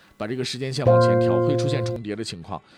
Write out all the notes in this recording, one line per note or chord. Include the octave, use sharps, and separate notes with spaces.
A#2 C5 F5